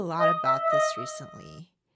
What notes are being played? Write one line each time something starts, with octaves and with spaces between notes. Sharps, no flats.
D#5
E5
E5
D#5